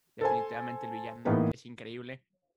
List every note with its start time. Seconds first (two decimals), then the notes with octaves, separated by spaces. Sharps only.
0.21 A4 C5 G#5
1.25 A2 E3 A#3 B3 D#4 G#4